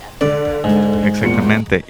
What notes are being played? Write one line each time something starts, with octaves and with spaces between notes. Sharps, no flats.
D3 D5
G#2
E2 A#2 C#7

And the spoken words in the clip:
Exactamente.